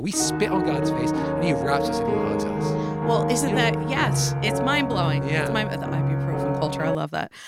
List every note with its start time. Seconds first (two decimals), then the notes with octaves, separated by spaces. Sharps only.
0.13 D#4
0.19 D#2 F#4
0.45 D#4
0.51 F#4
0.67 D#3 F#3
0.82 D#4
1.13 D#2 C#4
1.37 A#3
1.61 D#3 F#3 A#3
1.85 A#3
2.08 D#2 G#3
2.55 D#3 F#3
3.02 D#2 A#3
3.49 D#3 F#3
3.96 C#2
4.43 C#3 F#3
4.91 C#2
5.38 C#3 F#3
5.85 C#2
6.32 C#3 F#3
6.80 C#4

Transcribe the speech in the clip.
We spit on God's face and He wraps us and He hugs us. Well, isn't you know that, I mean? like, yes, it's mind blowing. Yeah. It's my, the ibuprofen culture. I love that.